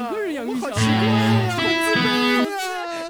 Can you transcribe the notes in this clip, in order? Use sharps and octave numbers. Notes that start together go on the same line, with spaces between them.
A2
E4
B3